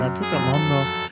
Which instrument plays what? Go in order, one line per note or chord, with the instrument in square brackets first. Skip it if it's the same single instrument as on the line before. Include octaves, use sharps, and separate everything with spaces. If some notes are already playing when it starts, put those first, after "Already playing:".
Already playing: [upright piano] F#2
[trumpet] G#4
[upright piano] F#2
F2
[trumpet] A4